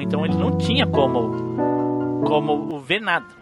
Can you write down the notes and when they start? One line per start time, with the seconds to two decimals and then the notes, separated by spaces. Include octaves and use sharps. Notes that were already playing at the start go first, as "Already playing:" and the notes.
Already playing: A2 F#3 A3 E4
0.29 F#2 E3 B3
0.93 B2 A3 E4
1.58 B2 B3 D4
2.22 D3 A3 E4